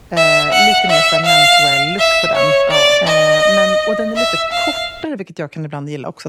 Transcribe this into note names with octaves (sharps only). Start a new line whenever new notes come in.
E5
F#5
E5
F5
E5
C#5
D5
D#5
E5
F5